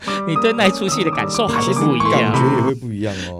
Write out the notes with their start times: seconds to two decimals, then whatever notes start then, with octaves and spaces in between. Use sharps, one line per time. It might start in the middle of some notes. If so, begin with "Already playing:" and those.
0.07 G3 D6
0.36 A#3 D#6
0.64 C#4 D#6
0.88 E6
0.92 D#3 D#6
1.07 D#6
1.13 D6
1.20 G3
1.34 D6
1.48 A#3
1.56 C#6
1.76 E3 D6
2.00 C#6
2.05 A3 C6
2.33 C3 B5